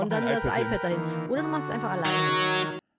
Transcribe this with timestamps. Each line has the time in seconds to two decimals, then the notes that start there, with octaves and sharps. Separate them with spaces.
0.11 A#4 B4 G5
0.91 D#3 E3 A#3
1.37 D3 F#4
2.05 D#3 F#3